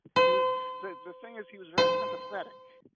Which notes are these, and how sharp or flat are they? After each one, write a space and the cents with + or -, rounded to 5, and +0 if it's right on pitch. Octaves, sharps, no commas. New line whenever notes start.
C5 -35
C5 -25